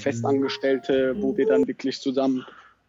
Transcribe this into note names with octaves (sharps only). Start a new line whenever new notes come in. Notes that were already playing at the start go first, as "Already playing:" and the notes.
A#2
G#4
A#5
F5
D2
G#3
A4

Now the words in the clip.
Festangestellte, wo wir dann wirklich zusammen